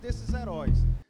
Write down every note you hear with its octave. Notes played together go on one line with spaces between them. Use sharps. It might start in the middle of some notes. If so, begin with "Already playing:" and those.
A2
D2
E1